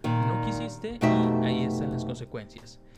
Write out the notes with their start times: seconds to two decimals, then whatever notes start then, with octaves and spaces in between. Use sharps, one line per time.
0.04 A#2 D#3
1.01 F2 B2 A3 D#4 G4 E5